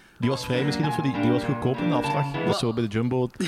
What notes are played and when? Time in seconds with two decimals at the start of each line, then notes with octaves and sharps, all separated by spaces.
0.22 B2
0.52 F#3 A#3 D4
0.83 A#2 G#5
1.14 G3 A#3 D4
1.44 A#2
1.74 G3 A#3 D4
2.04 C#3 A5
2.34 E3 G#3 B3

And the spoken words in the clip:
Die was vrij misschien of zo. Die, die was goedkoop in de afslag. Dat Maar- zo bij de Jumbo.